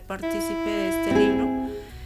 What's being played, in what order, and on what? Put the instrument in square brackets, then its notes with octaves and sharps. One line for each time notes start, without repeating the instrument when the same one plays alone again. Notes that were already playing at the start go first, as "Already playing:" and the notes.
[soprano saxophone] E4
[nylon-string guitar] C4 G#4